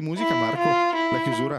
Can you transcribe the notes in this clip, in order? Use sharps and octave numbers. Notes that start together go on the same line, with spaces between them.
E4
F4
E4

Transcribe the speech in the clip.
musica, Marco? La chiusura?